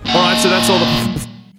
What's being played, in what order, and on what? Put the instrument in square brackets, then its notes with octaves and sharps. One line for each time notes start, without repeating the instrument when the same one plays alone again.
[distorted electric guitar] A#2 F#5